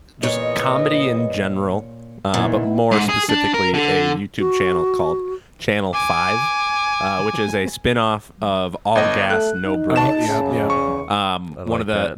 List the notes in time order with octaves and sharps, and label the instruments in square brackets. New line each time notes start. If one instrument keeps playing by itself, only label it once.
[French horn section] E2 B4 D#5 [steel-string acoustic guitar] A#2 C#5
[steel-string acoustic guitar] A#2 C#3 [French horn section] B3 D#4 E4
[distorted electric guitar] G#2
G#4
D4
A#4
D3
[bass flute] F#4
[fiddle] G#5 [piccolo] D6
[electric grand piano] G1 D#5
[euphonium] A3 [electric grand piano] F#6
[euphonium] D#4
[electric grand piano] A5 E7
[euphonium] C#3
[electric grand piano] C#6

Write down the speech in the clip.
just comedy in general, uh, but more specifically a YouTube channel called Channel 5, uh, which is a spin off of All Gas, No Brakes. Oh, yep, yep. Um, one like of the, that.